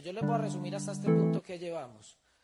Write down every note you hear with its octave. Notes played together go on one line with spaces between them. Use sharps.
D3 G3 D4
E3 A3 C4 E4 A4